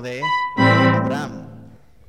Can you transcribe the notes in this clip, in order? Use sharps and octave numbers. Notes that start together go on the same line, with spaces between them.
B5
A2 E3 G3 C4 B5